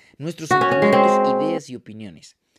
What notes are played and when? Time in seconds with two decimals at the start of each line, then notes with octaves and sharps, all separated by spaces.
0.51 F#4
0.61 C#4
0.72 C#4
0.82 G#3
0.93 C4